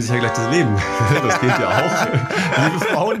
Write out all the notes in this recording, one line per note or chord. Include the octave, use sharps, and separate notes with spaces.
A#3 G4 C#5
D4 G4 B4
E4 F5 A5
G#4 A#4 B4 G#5 D6